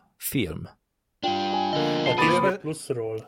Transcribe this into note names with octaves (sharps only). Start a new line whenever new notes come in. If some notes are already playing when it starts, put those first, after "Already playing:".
G3 D4 F4 G5
G#5
D3 F3 A#3 B3 D#5
A5 C7 G7
A#3 B3 F#4 D6 A6 D#7